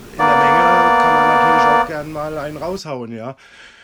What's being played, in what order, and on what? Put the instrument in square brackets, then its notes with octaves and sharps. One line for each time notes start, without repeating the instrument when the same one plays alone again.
[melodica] A#3 B3 D5